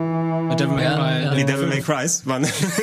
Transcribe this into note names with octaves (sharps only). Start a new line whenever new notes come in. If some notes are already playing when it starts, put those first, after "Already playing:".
Already playing: E3
D#3
C#3